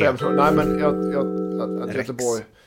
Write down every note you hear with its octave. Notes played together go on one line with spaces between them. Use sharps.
F#3 D#4 G4 A4 B4 E6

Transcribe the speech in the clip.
Ja, Nej men jag, jag, att, att Göteborg,